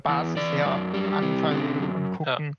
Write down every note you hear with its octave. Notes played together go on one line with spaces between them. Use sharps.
E2
E3 D5
F#2
G3
C3
D3
F#2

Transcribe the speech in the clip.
Basis her anfangen und gucken,